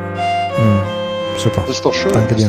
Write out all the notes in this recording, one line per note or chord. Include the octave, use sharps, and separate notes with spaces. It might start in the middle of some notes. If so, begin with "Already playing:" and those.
Already playing: G2 F3
F5
G#2 F3 C#5
C5
G2 E3
E2 C3 F3 C5